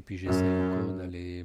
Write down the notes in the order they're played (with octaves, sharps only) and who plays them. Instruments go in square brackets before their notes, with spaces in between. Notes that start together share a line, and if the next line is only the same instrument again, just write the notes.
[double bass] F#2